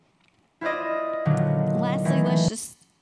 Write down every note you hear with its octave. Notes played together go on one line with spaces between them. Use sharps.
E4 F4 C5 D5 D#5
A#2 D3 D#3 F#3
D#3 E3 A3